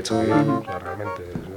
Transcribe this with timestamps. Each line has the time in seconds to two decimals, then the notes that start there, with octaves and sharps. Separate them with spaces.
0.10 A2 A#3
0.29 D4 A4 D5 F5
0.48 F4
0.67 C#5 G5
0.85 G4
1.04 A#4 C#5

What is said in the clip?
hecho en mi vida, o sea, realmente, de